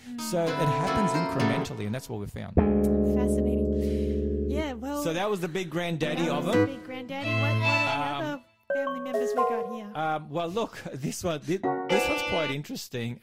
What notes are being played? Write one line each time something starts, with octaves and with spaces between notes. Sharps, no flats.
D#4
D3 C4 E4 B4
F3 F#3 A#3 C#4 E4 A4
A#4 C5
A#2 C#3 E3 F#3 G3 A3
D2 G#3
E3 F3 B3
G#2 B4
A2 E5 C6
E4 E5 A5
C#5
C#6
G#4 E5
A#4 B4 F#5 C6
C#4 F#4 A#4 F5
D4 E4 B4 C5 F#5 G#5 A5